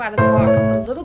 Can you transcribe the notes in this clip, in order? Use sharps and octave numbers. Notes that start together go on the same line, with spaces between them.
A2 C5
A2
C#5
A2